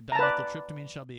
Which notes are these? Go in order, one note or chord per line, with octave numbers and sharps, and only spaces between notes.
B4 D5 A5 A#5